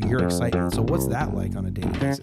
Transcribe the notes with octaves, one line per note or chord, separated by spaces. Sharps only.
F1
F2
F2
G#1
C2
F#1
D#1
C#3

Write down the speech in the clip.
your excitement. So what's that like on a daily basis?